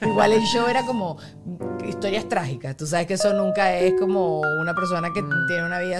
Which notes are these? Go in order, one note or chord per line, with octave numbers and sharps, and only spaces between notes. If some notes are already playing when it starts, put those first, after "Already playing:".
G#1 D3 A#5
G2 B2 F#3 F4
D#5
F#4
F6
D6
F#6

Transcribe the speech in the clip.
Igual el show era como historias trágicas. Tú sabes que eso nunca es como una persona que Mm. tiene una vida